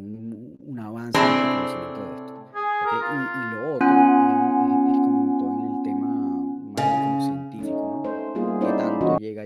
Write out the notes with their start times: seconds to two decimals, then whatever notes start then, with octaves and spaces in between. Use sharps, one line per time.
1.14 A2 C3 C4 D4 G#4
2.55 G#4
2.86 A#4
3.02 F4
3.81 B3 C#4 F4 F#5 G#5 F#6
6.77 C#3
7.59 A3 C#4 D#4
8.04 A3 C5
8.35 G3 A#3 B3 F4 G#4
8.61 C#4 D#4 E4 C5 D5
9.01 E3 C#4 F4 F#4 D#5